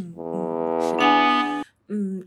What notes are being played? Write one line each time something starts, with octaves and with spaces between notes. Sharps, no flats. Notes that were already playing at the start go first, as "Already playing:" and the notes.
E2
B3 D4 F#5 G#5